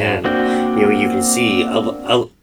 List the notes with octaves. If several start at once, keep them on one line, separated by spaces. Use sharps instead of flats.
A#3 C4 D4 F#4 G5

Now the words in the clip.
and you know you can see a, a,